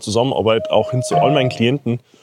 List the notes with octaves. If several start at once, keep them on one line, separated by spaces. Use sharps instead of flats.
D#5
D#3 D#5 F5 C#6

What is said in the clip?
Zusammenarbeit auch hin zu all meinen Klienten